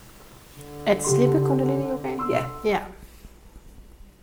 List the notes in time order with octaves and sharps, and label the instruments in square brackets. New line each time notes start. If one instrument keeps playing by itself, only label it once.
[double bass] D3
[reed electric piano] C#3 G4 C6
C6 E6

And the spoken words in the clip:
At slippe kundalini yogaen? Ja, Ja.